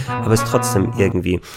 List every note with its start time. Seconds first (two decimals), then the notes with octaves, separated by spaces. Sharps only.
0.08 B2 B3
0.18 A#2
0.28 A#2
0.37 C#4
0.52 B3
0.95 A#2